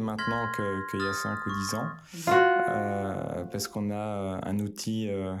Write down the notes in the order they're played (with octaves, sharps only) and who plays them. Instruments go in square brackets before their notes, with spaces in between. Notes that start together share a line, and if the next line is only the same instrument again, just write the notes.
[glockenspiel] C6 F6 G#6 A#6 B6
D#6 F6 A6
C#6
[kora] F4 F#4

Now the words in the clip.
maintenant qu'il y a 5 ou 10 ans, mhm. euh, parce qu'on a un outil